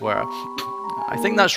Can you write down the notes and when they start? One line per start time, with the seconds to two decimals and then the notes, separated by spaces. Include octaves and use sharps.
0.02 G4 A#5
0.06 B3
0.16 C#6
0.29 B5
0.44 B5
0.56 C#4 G4 C#6
0.71 B5
0.84 A#5
0.99 G#5
1.12 A#3 D#4 G4 A#4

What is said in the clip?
were. I think that's